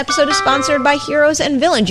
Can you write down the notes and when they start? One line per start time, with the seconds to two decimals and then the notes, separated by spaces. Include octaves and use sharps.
0.09 F#5 D6
0.30 G4 E6
0.51 C4 E6